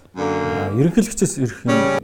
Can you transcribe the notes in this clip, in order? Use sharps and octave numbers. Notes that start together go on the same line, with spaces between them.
F#2 D3 A#3
C#3 G3 C#4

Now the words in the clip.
ерөнхийлөгчөөс ирэх энэ